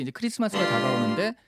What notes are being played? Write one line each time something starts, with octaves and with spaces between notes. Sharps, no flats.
G2 D3 G#3 F4 G4 C6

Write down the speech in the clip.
이제 크리스마스가 다가오는데